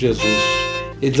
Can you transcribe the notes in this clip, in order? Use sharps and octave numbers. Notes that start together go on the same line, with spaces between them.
F4 C5